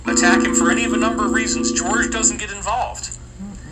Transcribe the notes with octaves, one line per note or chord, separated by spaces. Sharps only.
A#3 C4 E4 F4 B4 D6